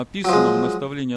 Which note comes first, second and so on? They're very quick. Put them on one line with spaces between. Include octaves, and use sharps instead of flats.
F#3 F3 G#3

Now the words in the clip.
описано в наставлении